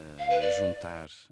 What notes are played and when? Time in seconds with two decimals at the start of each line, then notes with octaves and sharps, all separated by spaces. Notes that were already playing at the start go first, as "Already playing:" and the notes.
0.19 F5
0.30 B4
0.41 D5